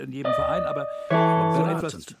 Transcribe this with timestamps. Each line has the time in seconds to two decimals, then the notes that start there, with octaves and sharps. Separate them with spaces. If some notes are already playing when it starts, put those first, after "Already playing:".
0.25 D5 D#5
1.10 E3 A4 C#5